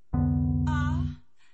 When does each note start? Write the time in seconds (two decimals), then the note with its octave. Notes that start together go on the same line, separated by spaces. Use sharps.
0.13 C2 F2 D3 B3